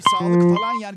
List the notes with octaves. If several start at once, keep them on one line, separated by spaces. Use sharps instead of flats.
C6
F3
C6